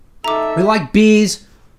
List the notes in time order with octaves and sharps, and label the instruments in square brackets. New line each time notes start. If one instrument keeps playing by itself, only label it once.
[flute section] D#4 A4 E6 [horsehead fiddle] E5 [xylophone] A#5 D6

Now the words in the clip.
We like beers,